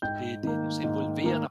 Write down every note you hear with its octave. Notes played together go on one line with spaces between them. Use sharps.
G#2 G5 G6
D#3 A#3
G#2
D#3 A#3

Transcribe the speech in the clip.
de, de, nos envolver na